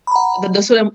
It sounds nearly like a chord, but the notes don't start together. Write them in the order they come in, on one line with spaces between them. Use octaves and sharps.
B5 A#5 F#5